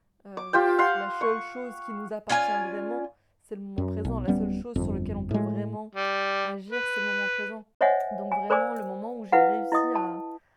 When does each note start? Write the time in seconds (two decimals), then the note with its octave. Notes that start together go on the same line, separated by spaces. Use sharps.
0.37 D6
0.53 F4 G4 C5 G5
0.79 F5 F#5 C6
1.21 C#6
2.29 C#4 F4 D5 G#5
3.78 F#2
4.05 B1
4.28 D1 G3 B3 C#4
4.76 G1 F2
5.31 A2 G#3
5.95 G3
6.70 B4
7.81 C5 C#5 D#5 E5 F#5 G#5
8.32 G#5
8.50 A#4 C5 D5 G#5 D6
9.32 E4 B4 F5 F#5
9.72 E4 D#5 D#6
9.96 A5